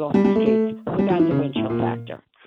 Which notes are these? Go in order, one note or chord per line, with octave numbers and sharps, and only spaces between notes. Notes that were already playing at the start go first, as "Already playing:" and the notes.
G3
G3
A3
A3
G3
F3
E3
C#3
A2
A#2